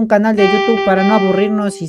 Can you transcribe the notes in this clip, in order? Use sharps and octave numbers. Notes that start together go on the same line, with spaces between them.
G4
G4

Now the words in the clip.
un canal de YouTube para no aburrirnos y